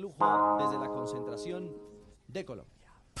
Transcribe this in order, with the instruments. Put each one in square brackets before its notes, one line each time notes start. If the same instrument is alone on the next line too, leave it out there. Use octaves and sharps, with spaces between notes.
[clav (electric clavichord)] G#2 G#3